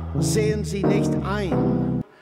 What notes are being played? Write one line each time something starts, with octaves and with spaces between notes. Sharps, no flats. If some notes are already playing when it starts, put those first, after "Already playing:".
Already playing: E2
C#3 E3
D#2
D3 F#3 A#3 D#4
C#2
C3 E3 G3 B3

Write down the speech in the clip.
sehen sie nicht ein,